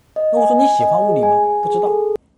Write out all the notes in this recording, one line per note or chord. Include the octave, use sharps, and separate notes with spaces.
D#5
G#5
G#5
D#5
G#4
G#5
G#5
G#4
A4